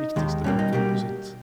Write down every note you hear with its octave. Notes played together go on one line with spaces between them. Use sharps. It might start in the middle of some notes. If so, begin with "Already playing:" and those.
Already playing: D#4
D#2 D#3 G#3
B2 G3 A#3 C#4
D#4
B2 G3 A#3 G4